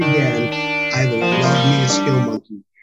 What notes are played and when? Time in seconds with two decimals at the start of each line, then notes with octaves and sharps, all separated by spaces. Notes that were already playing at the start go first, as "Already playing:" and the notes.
Already playing: D#3 D4
0.52 D4
1.21 F3 C4
1.32 G3 G#3
1.44 F3 A#3
1.55 G3
1.90 D4